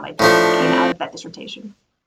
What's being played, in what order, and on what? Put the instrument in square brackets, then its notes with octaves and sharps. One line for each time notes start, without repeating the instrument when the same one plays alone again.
[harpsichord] A2 F3 A3 [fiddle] D4
[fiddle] C4